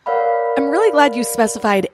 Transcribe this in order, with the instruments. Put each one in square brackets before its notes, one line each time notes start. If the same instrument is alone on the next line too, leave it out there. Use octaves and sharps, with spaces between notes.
[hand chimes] A#4 C#5 D5 F5 F#5 B5